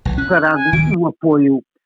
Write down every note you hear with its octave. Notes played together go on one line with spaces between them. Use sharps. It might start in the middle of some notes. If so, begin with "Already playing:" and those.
B1 E3
C#4 F#6
G#5
D2 D#3 D7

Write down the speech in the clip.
declarado um apoio